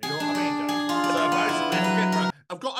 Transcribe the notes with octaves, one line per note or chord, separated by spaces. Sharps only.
G#4
D4
D5
G#4
F4
D5
F4
B3
E4
F#3
B4
A#4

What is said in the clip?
You know what I mean, Dave? So basically, I forget where I, I've got.